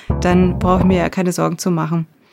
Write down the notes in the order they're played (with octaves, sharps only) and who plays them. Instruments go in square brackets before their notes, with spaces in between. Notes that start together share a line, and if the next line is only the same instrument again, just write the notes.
[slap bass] C#2 B2 E3
E2 A2
C2 A#2 F3
F1 C2 A3
D#1 C2 B2 D3
C#2 E3 G3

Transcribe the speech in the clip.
dann brauche ich mir ja keine Sorgen zu machen.